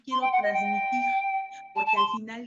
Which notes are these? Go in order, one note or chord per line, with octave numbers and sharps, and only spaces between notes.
C6
G5
F#5
D#5
G5
A5
A5
C6